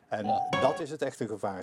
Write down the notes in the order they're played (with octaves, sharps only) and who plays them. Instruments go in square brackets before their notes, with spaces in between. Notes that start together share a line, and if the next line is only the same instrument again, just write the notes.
[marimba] F#5 G5
[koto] C#5